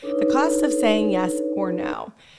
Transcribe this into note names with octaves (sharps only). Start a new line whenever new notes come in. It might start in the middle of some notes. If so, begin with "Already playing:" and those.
D4 D#4 A4 B4 C#5